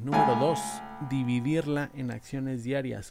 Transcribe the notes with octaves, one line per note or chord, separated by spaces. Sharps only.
C#2 A3 G#5